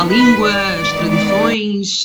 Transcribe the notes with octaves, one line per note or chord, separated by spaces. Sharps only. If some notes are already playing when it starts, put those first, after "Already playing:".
Already playing: D#3 B3
B4
D5
D#3 G#3 B3 D5
D5